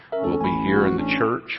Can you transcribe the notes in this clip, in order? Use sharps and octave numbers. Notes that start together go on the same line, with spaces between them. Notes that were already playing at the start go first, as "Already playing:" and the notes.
C#4 A#4 E5
D2 C4 A4
A1 G#5 B5
F#4
C#4 D4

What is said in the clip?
we'll be here in the church.